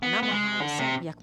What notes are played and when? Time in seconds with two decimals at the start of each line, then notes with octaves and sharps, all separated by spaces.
0.03 B3
0.23 B3
0.31 G#3
0.60 D3
0.79 C3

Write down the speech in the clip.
намагалися, як